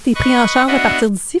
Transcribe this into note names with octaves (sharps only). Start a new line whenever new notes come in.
B4 D#5 C#6
B3 D4 F#4 D#5 E5 F#5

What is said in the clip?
Tu es pris en charge à partir d'ici.